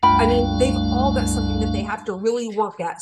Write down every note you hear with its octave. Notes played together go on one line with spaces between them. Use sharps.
C2 F#2 A3 D4 F4 F5 G5 B5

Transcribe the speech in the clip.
I mean, they've all got something that they have to really work at.